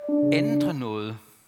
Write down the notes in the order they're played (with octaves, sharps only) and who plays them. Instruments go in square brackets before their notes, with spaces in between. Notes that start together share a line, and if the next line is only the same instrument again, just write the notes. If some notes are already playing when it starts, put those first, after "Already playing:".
Already playing: [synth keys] D5
D4
C#3
C#3
D4